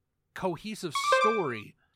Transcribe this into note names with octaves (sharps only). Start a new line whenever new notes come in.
C#6
D6
C5
D6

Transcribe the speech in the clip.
cohesive story